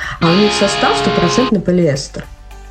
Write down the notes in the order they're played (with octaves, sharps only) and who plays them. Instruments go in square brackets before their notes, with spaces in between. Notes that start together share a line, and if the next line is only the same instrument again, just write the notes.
[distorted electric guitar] F4 G#4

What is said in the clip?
а у них состав стопроцентный полиэстер.